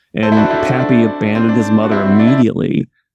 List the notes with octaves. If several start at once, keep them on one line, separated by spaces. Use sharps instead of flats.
A4 C5
E4
D4 F#4
C4 E4
D4
C4
D4
F#4
C4 E4
C4
D4
E4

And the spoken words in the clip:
and Pappy abandoned his mother immediately.